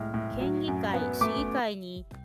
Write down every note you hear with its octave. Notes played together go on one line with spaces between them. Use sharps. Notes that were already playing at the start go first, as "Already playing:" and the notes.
Already playing: A2 G#3 F6
A2
F#3
F#2
B3
A3 D6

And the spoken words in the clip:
県議会、市議会に